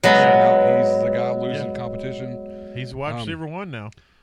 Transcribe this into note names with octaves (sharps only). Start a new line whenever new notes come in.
F#3 G#3 B3